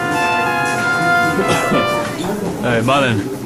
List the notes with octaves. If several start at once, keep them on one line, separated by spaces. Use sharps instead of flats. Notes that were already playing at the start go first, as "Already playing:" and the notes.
Already playing: B3 F4
A5
G#5
B3 F4 F5
E5
D5